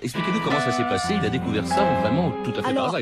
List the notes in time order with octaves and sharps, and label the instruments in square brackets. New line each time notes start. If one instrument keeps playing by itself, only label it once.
[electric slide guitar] E3 G#3 A3 [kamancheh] B5 D6
[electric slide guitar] B3 [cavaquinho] D5 E5 [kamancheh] F#5
[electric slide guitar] F2 [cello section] G4
[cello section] G3 C4
[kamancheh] C5 E5 [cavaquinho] G#5
[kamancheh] G#4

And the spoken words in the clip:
Expliquez-nous comment ça s'est passé. Il a découvert ça vraiment tout à fait Alors- par hasard.